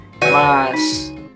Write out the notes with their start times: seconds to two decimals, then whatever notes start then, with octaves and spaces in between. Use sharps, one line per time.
0.22 F#3 F#4 B4 D5 G#5
0.74 D#4